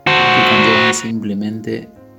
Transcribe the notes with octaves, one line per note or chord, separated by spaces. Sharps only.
F#4 C5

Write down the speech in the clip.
que conllevan simplemente